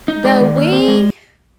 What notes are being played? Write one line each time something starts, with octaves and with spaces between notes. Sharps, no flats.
D#4
G#3 D5
D#3
D#2
C4
G#3